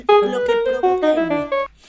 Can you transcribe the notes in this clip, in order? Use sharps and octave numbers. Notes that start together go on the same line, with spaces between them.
G#4
G3
B4
A#4
C5
F#4
D#4
E4
D4
C#5